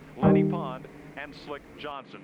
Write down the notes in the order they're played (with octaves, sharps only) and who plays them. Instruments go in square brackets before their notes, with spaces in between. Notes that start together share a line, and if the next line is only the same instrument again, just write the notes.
[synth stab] G2 D#3 G3